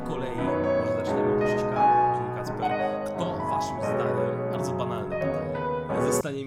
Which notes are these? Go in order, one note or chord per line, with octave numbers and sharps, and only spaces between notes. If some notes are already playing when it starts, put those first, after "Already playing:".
Already playing: C#2 B2 B3
F#2 D#3 B3 D#4 B4
C#5
C#5
C#2 B2 G#3 D#4
D#5
B1 B2 B3 G#5
G#1 G#2 D#3
F#5
D#5
C#5
G#1 F#2 C#3
B5
G#5
C#5
B1 B2 G#3 D#5
C#5
B4
C#5
F#2 C#3 F#3
D#5
D#2 C#3 B3 C#5
B4
B1 B2 G#3 B3 C#5